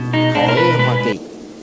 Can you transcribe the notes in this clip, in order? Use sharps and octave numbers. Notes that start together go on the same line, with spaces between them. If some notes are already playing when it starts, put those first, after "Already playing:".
Already playing: B2
G#3 D#4
B2 D4
A#4
B2 B4
G#3 B4